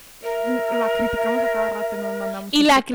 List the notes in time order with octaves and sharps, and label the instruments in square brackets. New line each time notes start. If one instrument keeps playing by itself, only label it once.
[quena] A#4 [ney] E5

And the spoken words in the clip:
eh, la criticamos a cada rato y nos mandamos Y la TikTok.